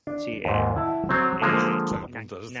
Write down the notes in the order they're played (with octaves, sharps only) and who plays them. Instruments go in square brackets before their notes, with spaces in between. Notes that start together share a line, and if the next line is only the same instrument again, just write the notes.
[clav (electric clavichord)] D4
D#2 G#2
E4 F#5 A5
F#3 C4
D3 F3 G#3 A#3